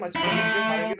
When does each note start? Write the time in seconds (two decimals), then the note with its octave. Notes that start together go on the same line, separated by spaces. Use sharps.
0.16 E4
0.23 F3
0.30 A3